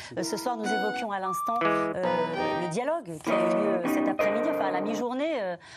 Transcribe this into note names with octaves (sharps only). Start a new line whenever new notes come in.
E4 A#4
B3 C#4 F#5
D6
E3 G#3
B1 B4 A#5
D#4 G4 G5
E3 A#3 E4 C#5 D#5
B2 G3 C#4 D#4
C2 D3 A#4 C5 D#5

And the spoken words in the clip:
Euh, ce soir, nous évoquions à l'instant euh, le dialogue qui a eu lieu euh, cet après-midi, enfin à la mi-journée,